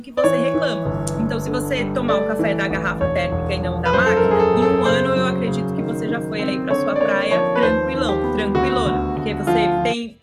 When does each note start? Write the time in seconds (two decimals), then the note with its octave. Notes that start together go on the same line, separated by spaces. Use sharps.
0.17 D5
0.24 E3 C#5
0.54 E3
0.85 G1
1.16 G2
1.47 D3
1.77 G3
2.08 A3 D5
2.39 E3
2.70 A1
3.01 E1 C#5
3.31 E1
3.62 F3
3.85 B4
3.93 F#2 C5
4.06 A4
4.17 A#4
4.24 F#2
4.31 G#4
4.39 A4
4.55 F#2
4.62 A4
4.85 C#3 C5
5.16 F#3
5.47 C#3
5.78 D#3
6.08 D#3
6.39 C4
6.70 D3 C#5
6.96 D5
7.01 A#3 C#5
7.31 F3 C#5
7.56 B4
7.62 D#2 C5
7.93 D#2
8.09 G4
8.24 B3
8.55 D2 F#4
8.86 D2
9.16 D2
9.47 F3 F4
9.78 F3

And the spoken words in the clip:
que você reclama. Então, se você tomar o café da garrafa térmica e não da máquina, em um ano eu acredito que você já foi aí para sua praia tranquilão, tranquilona, porque você tem